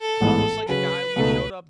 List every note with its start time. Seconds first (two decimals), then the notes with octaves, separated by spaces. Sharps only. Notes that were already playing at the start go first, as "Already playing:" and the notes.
Already playing: A4
0.20 A1 G#2 E3 B3
0.68 C#3 F#3 C#4 B4
1.16 C#2 B2 A3 D#4 A4